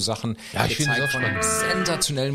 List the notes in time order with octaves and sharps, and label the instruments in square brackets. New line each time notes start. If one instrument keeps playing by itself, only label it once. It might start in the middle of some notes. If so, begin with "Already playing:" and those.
[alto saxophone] G#5
[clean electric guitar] B1 C4 E4
[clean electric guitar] E2 [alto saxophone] A3
[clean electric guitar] D#3 G3
F#3 G4